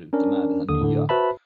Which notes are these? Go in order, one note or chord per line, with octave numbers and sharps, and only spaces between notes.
C#4 D4 A#4
D#2 D3 D#6
A2 D3
F#4 B4 C5 E5 A5 B5